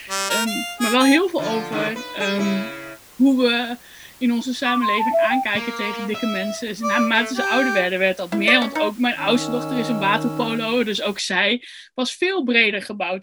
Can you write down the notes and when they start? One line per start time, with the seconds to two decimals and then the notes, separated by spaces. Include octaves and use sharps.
0.10 G3
0.30 A#4
0.46 F5
0.79 G#4
0.99 G#5
1.38 D3 F3 F4
1.72 D#2 D3 D#3
1.96 B4
2.20 G#4
2.38 C#3 E4
4.65 D6
4.81 C6
4.99 A5
5.13 E5
5.30 G5
5.55 A#3
6.14 E5
6.83 D5
7.14 A3
7.36 G4
8.32 E4
8.48 D5
8.62 C#4
8.75 D#4
9.17 D#3 C#4 E6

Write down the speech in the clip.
Ehm, maar wel heel veel over ehm, hoe we in onze samenleving aankijken tegen dikke mensen. Dus naarmate ze ouder werden, werd dat meer. Want ook mijn oudste dochter is een waterpolo, dus ook zij was veel breder gebouwd